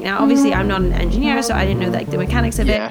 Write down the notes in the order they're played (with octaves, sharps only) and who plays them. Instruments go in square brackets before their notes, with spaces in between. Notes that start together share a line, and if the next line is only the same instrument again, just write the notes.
[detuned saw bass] C#4
B1
F1
A#3
C#2
A#2
D3
C#2
G1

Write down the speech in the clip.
Now, obviously, I'm not an engineer, so I didn't know like the mechanics of Yeah.